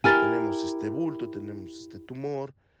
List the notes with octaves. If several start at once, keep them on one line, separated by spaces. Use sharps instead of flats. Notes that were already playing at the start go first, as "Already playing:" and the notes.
E4 G4 A#4 G#5 F6 A6